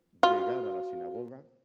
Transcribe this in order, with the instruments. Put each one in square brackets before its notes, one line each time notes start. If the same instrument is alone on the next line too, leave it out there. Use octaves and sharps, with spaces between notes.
[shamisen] F4 [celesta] F#4 F5